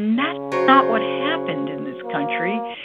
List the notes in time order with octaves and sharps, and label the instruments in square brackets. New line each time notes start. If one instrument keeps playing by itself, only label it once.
[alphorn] C#3
[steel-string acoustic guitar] F#3 C5 C#5
[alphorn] A#3